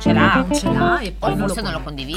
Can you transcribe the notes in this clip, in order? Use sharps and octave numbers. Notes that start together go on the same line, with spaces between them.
A2 F3 A3 D4
D4
C4
D4
C3 F3 A3 E4
F4
D3 A3 G4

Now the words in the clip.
ce l'ha. Non ce l'ha e poi o non forse lo non lo condivide.